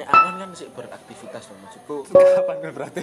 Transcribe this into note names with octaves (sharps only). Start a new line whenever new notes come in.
E6
C#5